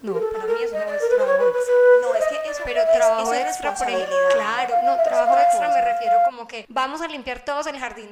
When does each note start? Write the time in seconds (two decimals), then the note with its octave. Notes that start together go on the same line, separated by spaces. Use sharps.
0.06 G4
0.14 A#4
0.20 A4
0.33 A4
0.47 A#4
0.73 D#5
0.87 D5
1.01 A#4
1.09 B4
1.18 C5
1.26 C#5
1.39 B4
1.53 B4
1.66 B4
2.06 C5
2.13 E5
2.19 D#5
2.32 D#5
2.46 D5
2.56 D5
2.66 D5
2.75 E5
2.85 E5
2.98 E5
3.25 F#5
3.65 G5
3.79 F#5
3.91 C#5
4.00 D5
4.09 C#5
4.57 F#5
4.71 F5
4.83 F5
4.97 E5
5.05 D#5
5.11 E5
5.24 F5
5.63 F5
6.04 F5